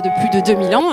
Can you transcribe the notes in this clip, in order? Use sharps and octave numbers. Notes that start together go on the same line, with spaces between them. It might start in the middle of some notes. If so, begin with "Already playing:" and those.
Already playing: G#3 F#5 G#5
D#3
C#4